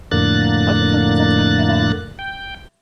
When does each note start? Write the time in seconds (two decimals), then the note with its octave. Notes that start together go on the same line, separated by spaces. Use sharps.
0.11 F2 A2 D3 A#3 F#6 A6
2.19 G5